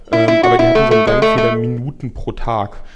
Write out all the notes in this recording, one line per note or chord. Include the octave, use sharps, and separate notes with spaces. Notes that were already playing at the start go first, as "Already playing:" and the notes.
E4
E4
F#4
E4
A3
A3
G#3
A3
A3